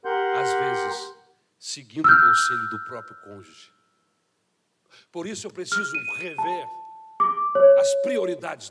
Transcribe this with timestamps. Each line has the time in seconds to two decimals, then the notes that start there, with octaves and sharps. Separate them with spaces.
0.05 G4 A#4 F#5 C6 G6
2.04 E6 F6 G6
5.72 F6
5.95 D#7
6.38 A5
7.20 D6
7.55 C#5